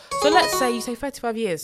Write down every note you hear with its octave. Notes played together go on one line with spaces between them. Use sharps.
C#5
G#4
E4
D#5
F#4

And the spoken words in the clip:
So let's say you say 35 years.